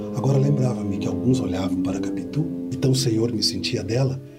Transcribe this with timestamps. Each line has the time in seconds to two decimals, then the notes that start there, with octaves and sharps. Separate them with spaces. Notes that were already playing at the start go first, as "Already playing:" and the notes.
Already playing: G#2
0.98 F2
1.28 F2
1.59 F#2
1.88 G2
2.19 F2
2.49 F2
2.80 E2
3.70 F2